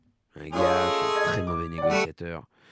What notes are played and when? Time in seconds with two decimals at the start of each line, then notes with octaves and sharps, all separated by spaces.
0.52 G#3 A3 C#4 F4 G#4 C#5
1.15 D#5 G#6
1.47 D6
1.78 D5 F#5
1.90 G3 A3 F#4